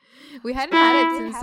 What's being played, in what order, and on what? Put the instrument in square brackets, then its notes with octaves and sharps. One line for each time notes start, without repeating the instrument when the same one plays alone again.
[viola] E4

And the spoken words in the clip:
Pizza. We hadn't had we it since